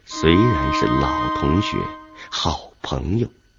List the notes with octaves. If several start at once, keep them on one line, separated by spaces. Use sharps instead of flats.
D#4 C6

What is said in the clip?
虽然是老同学、好朋友，